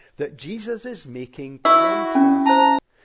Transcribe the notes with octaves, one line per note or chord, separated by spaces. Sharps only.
E4 F#4 C#6
C#4
C5 A5 A#5